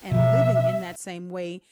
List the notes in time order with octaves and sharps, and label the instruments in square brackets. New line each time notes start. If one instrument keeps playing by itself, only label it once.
[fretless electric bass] B2 F3 [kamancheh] E5